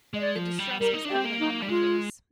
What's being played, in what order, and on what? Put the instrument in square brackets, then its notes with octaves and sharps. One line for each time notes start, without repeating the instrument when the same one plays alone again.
[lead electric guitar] G#3 [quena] D#5
[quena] D5
[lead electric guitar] F3
G3
[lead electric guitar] G3 [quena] A#4
[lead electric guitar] D#4
D4
[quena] G4
[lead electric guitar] C4
A#3
[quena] D#4
[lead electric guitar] G3
[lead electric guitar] G#3 [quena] F4